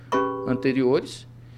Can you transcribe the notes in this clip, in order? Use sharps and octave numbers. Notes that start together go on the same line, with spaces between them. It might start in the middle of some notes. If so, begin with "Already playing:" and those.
C#4 G4 G#4 B4 B5 C#6